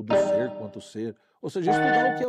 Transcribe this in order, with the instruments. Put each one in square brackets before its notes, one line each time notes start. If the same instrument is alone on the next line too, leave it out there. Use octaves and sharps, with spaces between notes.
[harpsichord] G3 D#4
[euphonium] D#3 [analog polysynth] F#5 A6